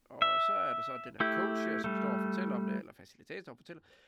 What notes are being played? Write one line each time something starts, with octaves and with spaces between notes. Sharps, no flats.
E5
A3 E4 G4
G3 A3